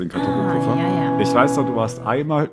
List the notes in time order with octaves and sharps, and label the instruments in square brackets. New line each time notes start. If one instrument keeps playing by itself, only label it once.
[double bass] B2 E3 [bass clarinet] C#4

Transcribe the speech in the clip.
den Kartoffelpuffer. Ah, ja, ja. Ich weiß doch, du warst einmal